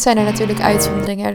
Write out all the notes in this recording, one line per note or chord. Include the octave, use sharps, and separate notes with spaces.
C3 A3
E2 D#3